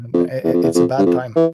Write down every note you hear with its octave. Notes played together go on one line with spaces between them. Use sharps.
F2
E2
F2
E2
F2
G2
F2
E3